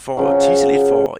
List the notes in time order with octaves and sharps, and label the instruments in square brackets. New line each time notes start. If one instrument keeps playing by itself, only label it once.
[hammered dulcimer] C#3 F3 F#3